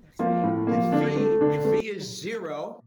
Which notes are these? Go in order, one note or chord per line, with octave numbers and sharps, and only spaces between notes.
F3 A#3
A2
F3 A#3
D3 D4
A3
D3 D4
A3